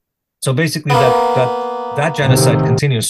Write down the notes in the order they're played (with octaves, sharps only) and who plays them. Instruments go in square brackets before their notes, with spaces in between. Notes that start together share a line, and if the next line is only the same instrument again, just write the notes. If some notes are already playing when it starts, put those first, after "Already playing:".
[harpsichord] A#3 B3
[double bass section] A2 C3 D#3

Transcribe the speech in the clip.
So basically, that that that genocide continues.